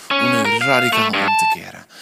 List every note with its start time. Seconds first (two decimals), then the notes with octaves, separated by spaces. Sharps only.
0.11 C#4
0.45 A#4
0.61 F5
0.93 A3
1.14 G2
1.28 A5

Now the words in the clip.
om nu radicaal om te keren.